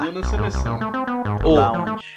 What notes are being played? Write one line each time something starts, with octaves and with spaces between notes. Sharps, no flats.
B1
G#2
C2
A#2
A3
C4
B3
G#2
F#1
G2
F3
A3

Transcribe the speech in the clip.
Chegou na seleção. Oh, lá onde?